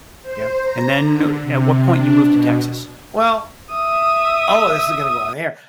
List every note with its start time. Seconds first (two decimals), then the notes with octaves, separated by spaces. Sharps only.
0.23 C5
0.63 A#5
0.99 D3
1.41 C3
1.91 D4
2.24 B2
3.72 E5 D#6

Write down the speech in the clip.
yeah. yeah. And then at what point you moved to Texas? Well, oh, this is going to go on air.